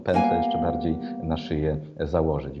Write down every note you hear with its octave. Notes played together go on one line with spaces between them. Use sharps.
G3 A#3 B3 F5 G#5